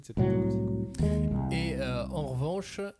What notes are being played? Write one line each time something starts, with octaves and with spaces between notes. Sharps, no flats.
C2 A2 F#3
D#2 G#3
C2